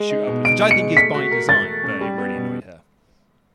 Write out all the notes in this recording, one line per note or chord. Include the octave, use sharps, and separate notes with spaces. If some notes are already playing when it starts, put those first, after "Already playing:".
Already playing: G#3
D#4
B2
D#4 D7
D#4
C#7
G#3
A3 B6
F#4
A#4
A#4 A6
A3
C#4
G3
B3
B2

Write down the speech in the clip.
shoot upwards, which I think is by design, but Mm. it really annoyed her.